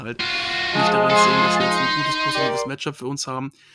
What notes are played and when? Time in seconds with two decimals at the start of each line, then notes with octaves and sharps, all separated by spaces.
0.20 F4 F#4
0.74 F3 G#3 A5
1.10 G#4 A4 C6
1.61 D#4 C6
2.35 G4 A#4 D5